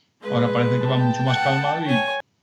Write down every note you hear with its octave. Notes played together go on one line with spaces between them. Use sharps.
G#3 B4
G5 A5
F#5
C#5 G#5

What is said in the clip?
ahora parece que va mucho más calmado y